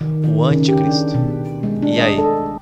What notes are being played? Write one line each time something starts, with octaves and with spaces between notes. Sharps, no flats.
D#3
D#3
C#3
G4
D4
B2
G#3
D4
D#5
A4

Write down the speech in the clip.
o anticristo. E aí?